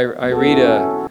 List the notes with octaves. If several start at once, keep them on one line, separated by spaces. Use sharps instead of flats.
B3
A4
F#4
E4
C#4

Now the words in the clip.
I read a